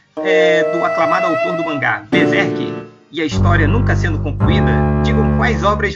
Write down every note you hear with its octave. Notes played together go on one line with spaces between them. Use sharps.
D#3
E5
A#2 D3 F3 A3 D4 F#4
G1
D2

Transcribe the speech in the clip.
é, do aclamado autor do mangá, Berserk, e a história nunca sendo concluída, digam quais obras